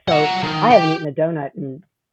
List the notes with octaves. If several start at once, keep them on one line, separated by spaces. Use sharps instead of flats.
F#5 A#5
D#3
G4